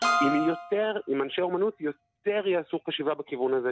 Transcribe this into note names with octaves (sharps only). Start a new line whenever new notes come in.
F5 C6 D#6